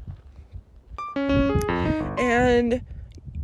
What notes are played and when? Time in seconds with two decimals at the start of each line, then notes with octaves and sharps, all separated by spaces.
0.98 D6
1.16 C#4
1.29 C#4
1.49 G#4
1.68 F2
1.85 D#4
2.00 G1
2.17 C6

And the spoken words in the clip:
And